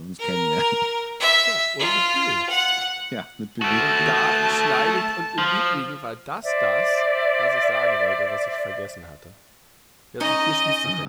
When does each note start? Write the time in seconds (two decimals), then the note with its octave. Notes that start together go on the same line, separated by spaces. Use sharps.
0.19 A#4
1.20 E5
1.79 F4
2.50 F#5
3.62 A3 F#4 A5
5.38 F3
6.44 C5 D5 E5
10.20 C#4 D#4 D#5